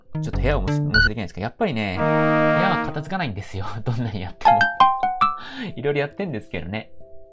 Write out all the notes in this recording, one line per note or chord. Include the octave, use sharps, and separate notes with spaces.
D#3
F#1
D3
D#1 F#6
D#3 A#3 D#4
F5 G#5 A5
G6
G5 C6
F#5
D6 E6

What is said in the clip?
ちょっと部屋を無視できないんですけど、やっぱりね、部屋は片付かないんですよ。どんなにやってもいろいろやってんですけどね。